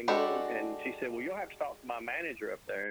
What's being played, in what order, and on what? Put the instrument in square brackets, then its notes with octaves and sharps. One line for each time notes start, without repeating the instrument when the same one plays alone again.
[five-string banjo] G#3 D4 F#4 G4 A4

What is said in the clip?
and go on. And she said, well, you'll have to talk to my manager up there.